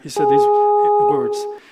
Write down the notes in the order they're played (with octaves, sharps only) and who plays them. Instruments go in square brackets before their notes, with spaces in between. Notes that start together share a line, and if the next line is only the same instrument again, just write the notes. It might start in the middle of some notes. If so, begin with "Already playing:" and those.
[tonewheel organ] G#4